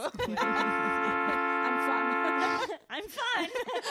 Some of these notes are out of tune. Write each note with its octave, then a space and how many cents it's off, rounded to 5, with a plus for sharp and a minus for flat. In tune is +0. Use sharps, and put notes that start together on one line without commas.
C#4 -10 F4 +0 A4 +0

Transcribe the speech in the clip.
ist cool. Cool. I'm fun. I'm fun.